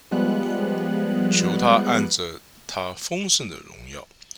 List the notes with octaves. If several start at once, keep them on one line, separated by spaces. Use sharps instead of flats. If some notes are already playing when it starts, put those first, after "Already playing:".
F3 G3 G#3 B3 F#6